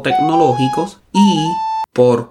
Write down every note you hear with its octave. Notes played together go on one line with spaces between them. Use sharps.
F#5
G5
G#5
A#5
A5
G#5
A5